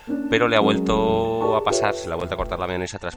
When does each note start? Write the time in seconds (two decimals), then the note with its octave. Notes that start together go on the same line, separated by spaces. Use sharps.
0.07 A#3 C#4 D4
0.61 F#3 G#3 C#4 A#4
1.41 G4 G#4 A#4 D5 A5 C#6
1.70 F4 G4 A4 B4 C#5 E5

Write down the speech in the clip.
pero le ha vuelto a pasar, se le ha vuelto a cortar la mayonesa tras